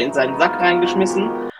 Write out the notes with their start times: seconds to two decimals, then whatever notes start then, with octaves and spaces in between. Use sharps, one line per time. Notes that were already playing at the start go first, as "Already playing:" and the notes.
Already playing: E3 G#3
0.09 F#3 D#4
0.25 D#4
0.34 B3
0.43 F4
0.60 F3 F#4
0.84 G#3 F#4
1.10 D#3 G4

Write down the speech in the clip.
in seinen Sack reingeschmissen